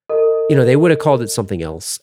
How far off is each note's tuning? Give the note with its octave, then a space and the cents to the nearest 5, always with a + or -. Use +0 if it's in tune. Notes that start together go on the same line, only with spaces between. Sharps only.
A#4 -45 D#5 +0